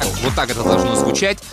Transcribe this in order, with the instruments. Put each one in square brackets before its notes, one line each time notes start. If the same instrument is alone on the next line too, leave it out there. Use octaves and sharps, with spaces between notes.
[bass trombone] F#2 [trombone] C4
[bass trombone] C#2